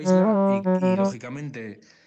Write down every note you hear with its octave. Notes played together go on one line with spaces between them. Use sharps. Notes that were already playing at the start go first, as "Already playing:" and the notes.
F#3
A3
G3
F#3
F#3
G3